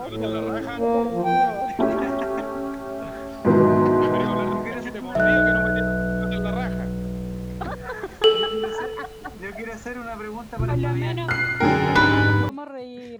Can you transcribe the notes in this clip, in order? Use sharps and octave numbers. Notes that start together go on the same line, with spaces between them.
A2
A#3
F3
G5
A3 C#4 G4
G#2 B2 D#3 E3 F#3
B1 E5 F#6
A4
B2 F4
F6 F#6 C7
F#2 D3 D4 G#4 A#4 G5
F2 G#2 D#4 G4 B4 B5